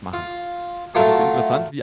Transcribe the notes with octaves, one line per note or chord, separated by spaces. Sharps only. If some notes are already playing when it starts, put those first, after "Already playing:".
F4
F#3 A3 F4 A4 A#4 E5